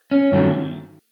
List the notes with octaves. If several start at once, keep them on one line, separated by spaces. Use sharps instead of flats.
C#4
G2 D#3 F#3 A3